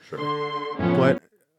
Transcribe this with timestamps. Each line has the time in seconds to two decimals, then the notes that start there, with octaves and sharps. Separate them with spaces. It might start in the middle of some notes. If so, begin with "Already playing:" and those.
0.18 D3 C6
0.79 A2 F3 B3 C#4